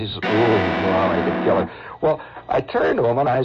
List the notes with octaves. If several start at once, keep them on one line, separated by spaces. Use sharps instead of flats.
F#3 B3 C4 E4